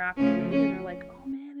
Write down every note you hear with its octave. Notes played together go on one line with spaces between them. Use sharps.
C#3 F3 A3 C#4
C#4